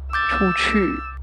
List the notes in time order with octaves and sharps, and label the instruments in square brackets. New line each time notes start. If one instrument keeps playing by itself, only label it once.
[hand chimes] D6 G6 A6 [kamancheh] E6